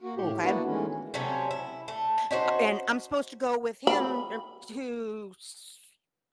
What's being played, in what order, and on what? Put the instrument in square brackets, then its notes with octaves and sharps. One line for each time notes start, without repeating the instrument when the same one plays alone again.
[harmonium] A#3 F#4
A2 G4
A#3 B3 D4 E4 F#4 B4
D#3 E3 G#3 A3 C#4
[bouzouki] C3 F#3 A3 C#4
E4
A3
C#4 D#4 F#4 C5
[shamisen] B5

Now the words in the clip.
Oh, Okay. and I'm supposed to go with him to s-